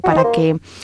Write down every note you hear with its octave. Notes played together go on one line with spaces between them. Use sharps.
F#4
D#4
C5
A#3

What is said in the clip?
para que